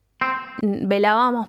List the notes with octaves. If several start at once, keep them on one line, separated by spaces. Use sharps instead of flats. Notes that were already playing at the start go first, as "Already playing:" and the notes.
C4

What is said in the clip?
velábamos